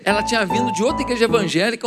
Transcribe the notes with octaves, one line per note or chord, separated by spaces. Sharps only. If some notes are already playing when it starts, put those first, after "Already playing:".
A1 A5
A2 G3 B3 A5
A1 B5
E3 A3